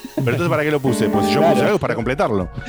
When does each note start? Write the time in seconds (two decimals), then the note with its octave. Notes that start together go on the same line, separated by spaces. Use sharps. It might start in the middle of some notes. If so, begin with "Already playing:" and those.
0.87 G#3 A3 D4
1.13 G4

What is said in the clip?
Pero entonces, ¿para qué lo puse? Pues si yo Claro. puse algo es para completarlo.